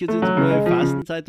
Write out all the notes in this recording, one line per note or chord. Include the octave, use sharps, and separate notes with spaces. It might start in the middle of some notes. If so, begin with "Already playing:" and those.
A3
F#3
C#3
G#3
F3
C#3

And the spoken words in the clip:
jetzt, jetzt mal Fastenzeit,